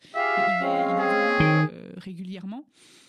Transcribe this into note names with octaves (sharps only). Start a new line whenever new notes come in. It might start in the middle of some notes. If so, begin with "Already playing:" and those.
F4 G4 G#4 E5 F5
G#3 C4 C#4
G#4
D#3